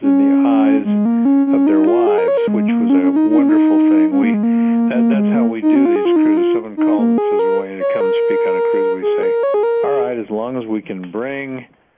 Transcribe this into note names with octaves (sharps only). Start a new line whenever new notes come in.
C#4
G#3
A#3
C#4
C#4
D#4
F4
G#4
A#4
C#5
A#4
G#3
A#3
C#4
C#4
C#4
D#4
D#4
C#4
D#4
C#4
A#3
G#3
A#3
A#3
G#3
A#3
D#4
C#4
F4
G#4
F4
D#4
F4
D#4
A#3
G#4
A#4
C#5
A#4
G#4
A#4
C#5
G#4
A#4
G#4